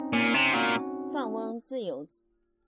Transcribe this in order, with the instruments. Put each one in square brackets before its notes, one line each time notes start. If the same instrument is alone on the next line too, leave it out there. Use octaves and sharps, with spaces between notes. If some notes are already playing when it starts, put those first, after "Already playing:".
Already playing: [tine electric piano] C4 C#4 D#4
[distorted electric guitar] A#2 [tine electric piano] C#4
[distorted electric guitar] C3
[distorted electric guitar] A#2 [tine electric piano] F#4